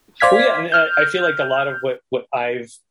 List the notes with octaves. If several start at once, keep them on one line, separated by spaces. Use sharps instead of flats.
C5 D5 F5 F6 G#6 B6
F6 G6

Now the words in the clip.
Well, yeah, and I- I feel like a lot of what what I've